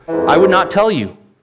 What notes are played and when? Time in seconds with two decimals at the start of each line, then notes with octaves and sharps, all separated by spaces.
0.08 E3
0.12 G#2
0.17 F2